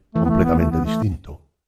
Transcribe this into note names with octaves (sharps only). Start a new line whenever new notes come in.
E3 A3
B3
A3
B3
A3
B3
A3